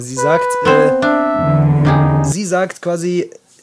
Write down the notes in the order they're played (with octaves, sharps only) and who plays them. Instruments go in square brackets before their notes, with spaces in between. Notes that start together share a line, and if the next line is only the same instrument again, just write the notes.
[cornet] B4
[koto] B3 C4 C5
[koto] D4 [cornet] E5
[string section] E2 D3
[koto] C#3 G4 G#4 [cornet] D#4